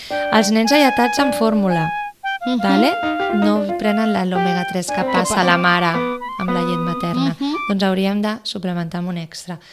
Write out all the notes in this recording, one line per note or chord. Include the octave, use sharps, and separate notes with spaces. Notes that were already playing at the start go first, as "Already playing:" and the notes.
D4 G5
G#5
D4
G#5
G5
F5
F5
F4
D#4
G4
F4
D#4
D4
F4
F5
G4 G5
D4 G#5
C4
B5
D4
C6
C4 D6
B3
B5
C6
D6
B3 D#6
D6